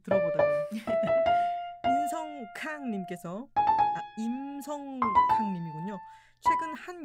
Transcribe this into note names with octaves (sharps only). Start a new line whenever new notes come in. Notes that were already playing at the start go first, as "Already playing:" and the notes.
D5
D5
E5
E5
F5
F5
G#5
A5
G#5
C6
B5
A5
B5